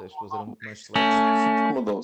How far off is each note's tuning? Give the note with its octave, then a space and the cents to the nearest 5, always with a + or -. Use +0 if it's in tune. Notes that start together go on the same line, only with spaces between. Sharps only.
A3 +25 C#4 +20